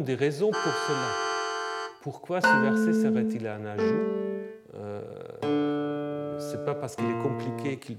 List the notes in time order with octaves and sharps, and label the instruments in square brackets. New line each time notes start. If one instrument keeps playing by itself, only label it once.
[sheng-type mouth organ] F4 G4 A4 F#6 G6
[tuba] A3 [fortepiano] C5 A#5 [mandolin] F#6
[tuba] G3 [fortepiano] A3
[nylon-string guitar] D3
A#2